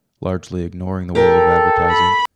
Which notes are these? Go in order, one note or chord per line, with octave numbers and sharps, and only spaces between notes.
G4 A4 A#4 G5
B5